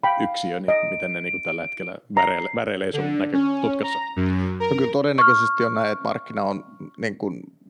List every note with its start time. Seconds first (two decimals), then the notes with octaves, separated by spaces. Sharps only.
0.03 F5 G5 B5
0.68 D#5 D7
2.17 A#5 C7
2.93 D3
3.33 C#4
3.83 A#5
4.16 F#2
4.60 A#4
5.18 C#6 F6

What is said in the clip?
yksiö, niin miten ne niin kuin tällä hetkellä väreilee, väreilee sun näkötutkassa? No kyllä todennäköisesti on näin, että markkina on niin kuin